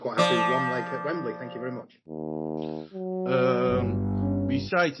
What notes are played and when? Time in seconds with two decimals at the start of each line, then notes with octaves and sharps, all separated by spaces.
0.18 F3 D5
2.08 D#2
2.94 F#3
3.68 G1
4.21 C#4